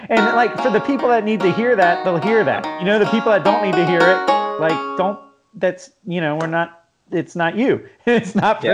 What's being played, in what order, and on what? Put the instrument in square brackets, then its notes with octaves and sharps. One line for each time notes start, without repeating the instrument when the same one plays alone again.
[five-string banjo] D#3 F#4 A#4
A#3 C#4
D#3
A#3 C#4
D#3 F#4
A#3 C#4
D#3
A#3 C#4
G#3 D#4
F#4
C#4
F#4 A#4
G#3 G#4 C#5
C#4